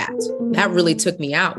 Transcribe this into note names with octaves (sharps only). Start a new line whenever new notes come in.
B3
A4
C5
A#3
A3